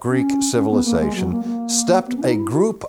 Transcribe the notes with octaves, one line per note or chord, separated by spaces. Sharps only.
C#4
C#4
B3
A#3
G#3
F#3
A#3
A#3
B3
C#4
E4
D#4
E4
F#4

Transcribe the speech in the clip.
Greek civilization stepped a group